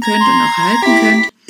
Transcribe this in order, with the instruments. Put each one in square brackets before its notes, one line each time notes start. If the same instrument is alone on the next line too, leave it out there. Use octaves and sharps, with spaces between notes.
[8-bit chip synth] A#5 G#6 A#6
[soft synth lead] C6
[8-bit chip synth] E4 G4 [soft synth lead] B6